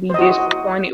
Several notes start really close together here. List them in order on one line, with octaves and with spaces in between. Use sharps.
C5 D#5 F#4 E4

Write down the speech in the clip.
be disappointed